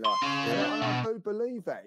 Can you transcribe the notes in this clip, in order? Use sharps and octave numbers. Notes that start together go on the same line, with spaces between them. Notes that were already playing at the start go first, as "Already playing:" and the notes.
C6
C#4 F5
D4
B2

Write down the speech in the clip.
Like, yeah. and, and, I do believe that.